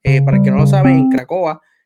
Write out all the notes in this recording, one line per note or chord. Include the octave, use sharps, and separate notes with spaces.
C#3
G3
C#3
C4